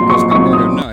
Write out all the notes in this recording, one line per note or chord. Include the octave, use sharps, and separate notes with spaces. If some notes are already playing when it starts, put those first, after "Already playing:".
Already playing: A#1 G#2 F#3 C4 C6
C#6
G#2 F#3 C4 C#6
D#6